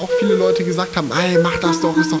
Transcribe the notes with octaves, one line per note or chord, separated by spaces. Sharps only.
B4
A#4
A4
A#4
C5
B4
A#4
E4
D#4
D#4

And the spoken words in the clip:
auch viele Leute gesagt haben, ey, mach das doch, ist doch